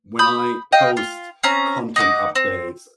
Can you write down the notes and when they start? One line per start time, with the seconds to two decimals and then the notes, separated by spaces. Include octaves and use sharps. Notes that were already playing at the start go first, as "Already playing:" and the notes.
0.19 B5 D#6 G6
0.72 D#5 F5 G5
0.97 F4
1.43 C4 C#4 A#5
1.96 D#4 D#5 F#5 D6
2.35 C4